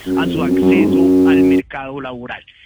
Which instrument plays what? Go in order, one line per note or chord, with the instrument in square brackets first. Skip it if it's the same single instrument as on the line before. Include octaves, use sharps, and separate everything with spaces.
[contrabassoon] F#2
F2
F2
F#2
F#2
G#2
F#2